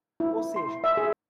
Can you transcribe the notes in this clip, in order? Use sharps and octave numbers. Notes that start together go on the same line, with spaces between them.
E4
C6
E5
G#4